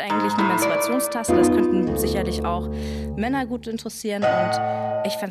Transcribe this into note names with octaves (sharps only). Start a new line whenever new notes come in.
G#2
A2
D5
B3 D#4 F4
D2
A2 D#5 F#5